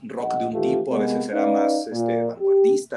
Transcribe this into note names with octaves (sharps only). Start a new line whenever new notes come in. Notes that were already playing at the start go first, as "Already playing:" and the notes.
A#1 D#5 F#5
D#2 E3 A3 F4 G4
C3 G#3 A#3 B3
C#4 D#4 B4 D5 F5
A#2
G4